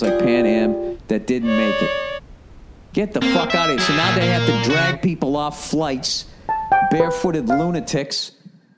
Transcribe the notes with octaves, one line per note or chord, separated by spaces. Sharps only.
G3 F4 G#4
C#5 D5
A#3 C4
E5
F#3 E4 G#4
A#2
A#2 A#3
C#3 F#4
A5
G5
B4
F5